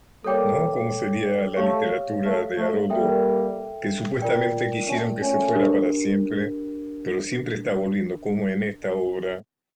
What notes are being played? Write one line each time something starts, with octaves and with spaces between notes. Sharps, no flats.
G3 A#3 A4 C#5 G5 D6
A3 G4 C#5 F5
A3
A3
G3 A#3 A4 E5 G5
F4 A#4 D5 G5
A3 C#4
A3 C#4
D4 G4 A#4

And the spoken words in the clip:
¿no? Como sería la literatura de Haroldo, que supuestamente quisieron que se fuera para siempre, pero siempre está volviendo, como en esta obra